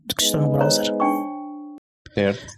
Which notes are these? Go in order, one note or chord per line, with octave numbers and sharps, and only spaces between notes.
G#3 B3 D#4
C5 C#5 A#5
D4 G5 C#6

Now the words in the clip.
que estão no browser. Certo.